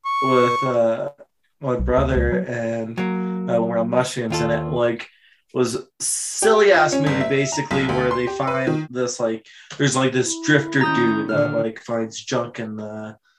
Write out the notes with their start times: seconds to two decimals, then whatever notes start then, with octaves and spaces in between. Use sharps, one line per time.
0.05 C#6
1.79 B1
1.98 D2
2.16 C#2
2.32 F#3
2.98 F#3 A#3
4.30 D#2 F4 A4
6.42 G4
6.74 F4
6.92 C#4
7.07 G1
7.20 E5
7.52 A#5
7.71 B1
7.89 D2
8.11 C6
8.27 G4
8.47 B4
8.67 D#3
10.19 E4
10.81 D#3 C#4 A#5 D#6 G6
11.29 A#2 D3 D#3 F6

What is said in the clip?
with uh, my brother, and uh, we're on mushrooms, and it like was silly ass movie basically where they find this like there's like this drifter dude that like finds junk in the